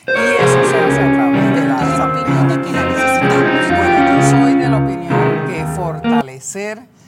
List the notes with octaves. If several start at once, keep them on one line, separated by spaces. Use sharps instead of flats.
C5
A#4 C#5
C3 F3 G#3 G#4 C5
G4 A#4
C#2 C#4
C3 D#3 G3
D#2 C4
C#3 F3
F2 C4 D#4
C4
C3 F3 G#3 C#4
C4 D#4
F2 F4
G4
C#4 F4
C#3 G#3
C#2
C3 D#3 G#3
D#2
A#3